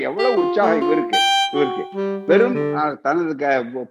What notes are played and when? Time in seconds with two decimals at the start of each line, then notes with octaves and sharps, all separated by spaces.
0.19 G4
0.37 F4
0.62 A3
0.81 F4
1.13 G5
1.54 F#4
1.95 G3
2.29 G3
2.54 D3